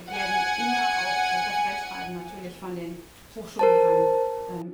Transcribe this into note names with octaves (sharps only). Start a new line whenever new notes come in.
F#5 G#5
A#4 C5 A5